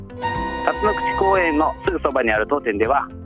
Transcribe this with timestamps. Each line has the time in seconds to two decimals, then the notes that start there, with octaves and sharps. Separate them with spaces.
0.18 B4 A#5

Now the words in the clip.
辰野口公園のすぐそばにある当店では